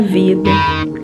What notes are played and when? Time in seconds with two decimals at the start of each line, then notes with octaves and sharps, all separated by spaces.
0.07 F3
0.45 F#2 D#3 B5
0.67 F2